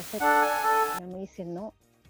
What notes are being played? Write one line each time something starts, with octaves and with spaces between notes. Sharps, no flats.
D4 A4 F#5
G#5
A4